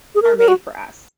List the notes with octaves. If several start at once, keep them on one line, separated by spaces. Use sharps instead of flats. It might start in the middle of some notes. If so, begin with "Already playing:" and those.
G#4
A#4
A#4
F#4